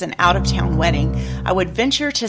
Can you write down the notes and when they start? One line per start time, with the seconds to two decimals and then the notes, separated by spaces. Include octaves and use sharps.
0.19 C2 B2